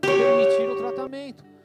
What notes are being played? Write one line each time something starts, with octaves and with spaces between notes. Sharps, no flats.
G4 C#5